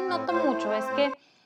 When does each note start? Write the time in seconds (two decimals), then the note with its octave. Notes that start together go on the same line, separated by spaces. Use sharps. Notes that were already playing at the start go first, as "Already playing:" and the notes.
Already playing: C4
0.08 A2
0.27 A2 C5
0.48 A3
0.67 C4
0.87 A2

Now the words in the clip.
noto mucho es que